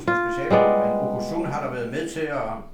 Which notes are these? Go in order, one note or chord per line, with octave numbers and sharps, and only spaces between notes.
F4
G3 G#3 B3 D5